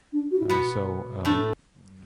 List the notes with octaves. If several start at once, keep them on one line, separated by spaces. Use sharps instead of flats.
D4
F#4
E4
B2 B3 F#4
A2 A3 D4